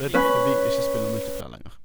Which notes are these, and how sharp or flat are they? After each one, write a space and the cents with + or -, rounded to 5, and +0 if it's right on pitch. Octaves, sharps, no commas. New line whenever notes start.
C#4 +0 B4 +0